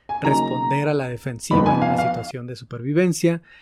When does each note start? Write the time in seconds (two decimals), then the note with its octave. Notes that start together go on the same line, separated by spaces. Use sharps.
0.09 G#5
0.24 C#3 F#3 A#3 D#4 A#5
1.51 F2 F3 B3 D#4 B5
1.66 G#5
1.82 F5
1.98 F5